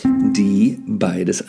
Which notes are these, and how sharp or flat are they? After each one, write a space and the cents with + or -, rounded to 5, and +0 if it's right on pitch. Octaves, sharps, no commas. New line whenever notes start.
C4 +15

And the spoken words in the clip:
die beides